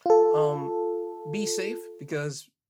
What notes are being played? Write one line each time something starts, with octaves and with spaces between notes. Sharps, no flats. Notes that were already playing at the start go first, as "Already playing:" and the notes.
F4 A4